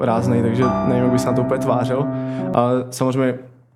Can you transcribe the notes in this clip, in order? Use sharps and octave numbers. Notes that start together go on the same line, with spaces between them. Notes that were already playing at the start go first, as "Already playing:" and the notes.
Already playing: F#3
G2
C2 D6
C3
C3
C3
F#3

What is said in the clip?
ráznej, takže nevím, jak by se na to úplně tvářil, ale samozřejmě